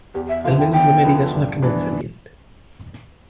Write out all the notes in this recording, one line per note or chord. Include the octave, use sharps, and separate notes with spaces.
E2 G4
E5
D3 F3 B3 E4 F5
G5
E2 G5
D3 F3 B3 E4
G2
E3 B3 D4